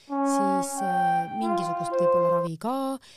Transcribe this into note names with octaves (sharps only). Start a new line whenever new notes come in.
C#4
G5
F4
C5